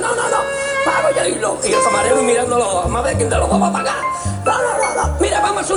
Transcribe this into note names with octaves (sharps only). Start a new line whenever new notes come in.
C#5
C5
A4 G5 C#6
C#2
G2
D2
G3
E6
C6
G2
E6
C#7
D2
G#5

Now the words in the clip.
No, no, no. Pago yo. Y, lo- y el camarero mirándolo, vamos a ver quién te lo va a pagar. No, no, no, no. Mira, vamos a hacer